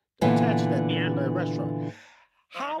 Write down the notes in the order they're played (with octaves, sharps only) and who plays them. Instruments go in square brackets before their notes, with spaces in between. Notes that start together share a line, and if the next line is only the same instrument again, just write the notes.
[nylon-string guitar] A#2 D3 E3 B3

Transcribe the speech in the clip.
attached to that building, yeah. that restaurant. How?